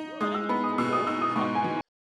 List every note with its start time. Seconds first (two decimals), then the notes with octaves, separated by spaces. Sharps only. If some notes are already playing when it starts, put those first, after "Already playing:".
Already playing: D#4
0.21 G#3 D#6
0.34 E6
0.49 B3 B5
0.64 D#6
0.78 B2 E6
0.92 D#6
1.07 D#4 E6
1.21 D#6
1.36 G#2 C#6
1.55 G#5
1.64 E3